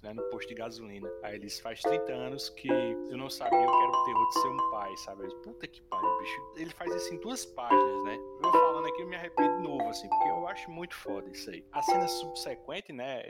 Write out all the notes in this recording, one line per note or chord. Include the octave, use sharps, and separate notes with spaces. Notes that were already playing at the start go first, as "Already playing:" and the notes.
E4 G4 B4
F4 A4 C5
E4 A4 C5 F5
D4 F4 C5
F5
F4 B4 G5
C6
B5
C6
B5
E4 B4 C6
C6
F4 B4
C6
E4 A4 C5 B5
F4 A4 C5
D4 G4 C5 B5
C6
E4 B4 B5
D4 F4 B4 A5
F5
A5
F4 B4 G5
D4 G4 C5
A5
F4 B4 G5